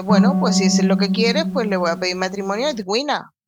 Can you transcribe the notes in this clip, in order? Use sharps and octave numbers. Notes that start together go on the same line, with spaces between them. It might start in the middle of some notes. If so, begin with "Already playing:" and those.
F#3 G3